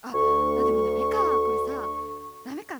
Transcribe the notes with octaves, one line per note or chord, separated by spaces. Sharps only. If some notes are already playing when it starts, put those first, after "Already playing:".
D2 C#6